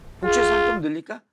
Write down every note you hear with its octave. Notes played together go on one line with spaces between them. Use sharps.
F4 G#4